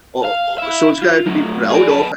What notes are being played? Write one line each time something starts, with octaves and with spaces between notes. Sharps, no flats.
F5
E4 E5
F4
A2 F#3
G#4 D5
B3 A5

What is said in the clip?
uh, Solskjaer to be proud of.